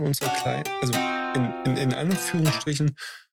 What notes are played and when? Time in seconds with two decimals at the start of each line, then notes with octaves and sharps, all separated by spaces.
0.21 C#4 D4 E4 F#4
0.40 F#4
0.65 G4
0.93 C4 D#4 F4 F#4
2.11 F3 B3
2.45 A2 A#3 D#4 E4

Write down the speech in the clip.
unserer kleinen, also in, in, in Anführungsstrichen